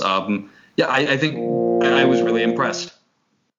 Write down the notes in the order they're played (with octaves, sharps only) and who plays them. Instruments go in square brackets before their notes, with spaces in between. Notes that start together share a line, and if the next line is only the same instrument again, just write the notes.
[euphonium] A#2 [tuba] F3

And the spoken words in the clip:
Um, yeah I, I, think I was really impressed.